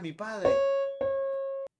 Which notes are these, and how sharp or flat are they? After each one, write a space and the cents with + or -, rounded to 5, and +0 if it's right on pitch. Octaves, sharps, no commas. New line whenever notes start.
C#5 -15
C#5 -35